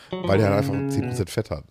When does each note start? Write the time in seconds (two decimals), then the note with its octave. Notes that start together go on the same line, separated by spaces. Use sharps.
0.13 F#3
0.24 F3
0.34 D#3
0.46 C#3
0.73 C#3
1.02 B2